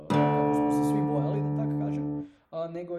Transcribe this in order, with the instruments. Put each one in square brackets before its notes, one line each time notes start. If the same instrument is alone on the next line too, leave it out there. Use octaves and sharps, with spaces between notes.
[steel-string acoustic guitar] D2 D3